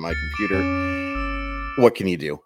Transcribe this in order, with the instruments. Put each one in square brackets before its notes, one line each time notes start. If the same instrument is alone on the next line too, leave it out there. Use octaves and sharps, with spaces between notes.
[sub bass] D2 [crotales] F6 A6 C#7
[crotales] D6 D7 E7
[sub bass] F2 [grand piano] C#4
[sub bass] G1 [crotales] E6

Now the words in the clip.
my computer. What can you do?